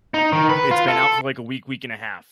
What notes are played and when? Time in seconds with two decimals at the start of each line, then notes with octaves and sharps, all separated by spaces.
0.14 D#4
0.33 D#3
0.49 B4
0.71 F4
0.88 A4